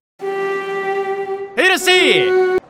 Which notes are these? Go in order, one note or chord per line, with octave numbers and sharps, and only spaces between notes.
G4
F#4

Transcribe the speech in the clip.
ヘルシー